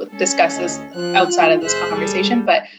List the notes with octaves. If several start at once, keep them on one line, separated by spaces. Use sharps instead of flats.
C#4 A4
D2 E4 D#5
F3 F#6
F4
F#1 G#4 C5 E5 F#6
G3 A4